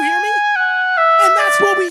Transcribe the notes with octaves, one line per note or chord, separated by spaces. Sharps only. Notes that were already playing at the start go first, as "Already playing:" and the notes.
Already playing: G#5
F#5
E5
D5